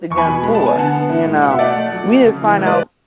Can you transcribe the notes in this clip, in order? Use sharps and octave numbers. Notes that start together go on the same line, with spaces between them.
E2 C#6
G#5 B5
B2
G#3 B5
A5
B3
G#5
D3 F#5 A5
B3
A2
G#3
B2 F#5
E5
A3 D5 F#5
A3
F#3
A3
C#3
E3
G#3
B4 D5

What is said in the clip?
the gun for? You know, we need to find out.